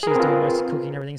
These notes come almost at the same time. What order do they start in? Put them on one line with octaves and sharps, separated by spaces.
G#4 A#4 B4 C4 F4